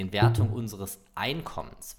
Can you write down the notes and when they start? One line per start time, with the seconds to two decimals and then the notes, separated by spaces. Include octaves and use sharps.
0.22 A#2
0.38 G#2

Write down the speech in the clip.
Entwertung unseres Einkommens,